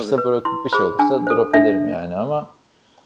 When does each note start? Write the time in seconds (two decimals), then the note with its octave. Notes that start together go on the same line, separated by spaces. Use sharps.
0.18 B4
0.45 E4 C6
0.73 G#4 C5 B5
0.99 D4 G#5
1.27 A4 C5
1.54 D4 E5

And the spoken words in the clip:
olursa bırak, bir şey olursa drop ederim yani ama